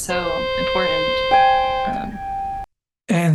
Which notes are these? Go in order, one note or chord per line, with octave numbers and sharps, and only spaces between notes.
C5
G5 G#5